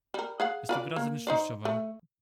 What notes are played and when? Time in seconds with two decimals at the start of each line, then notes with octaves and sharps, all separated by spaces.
0.14 G3 A#4
0.40 G#4 F5 F#5
0.69 F4 B4 D5
0.96 A#3
1.27 D#4 C5 D5
1.65 A3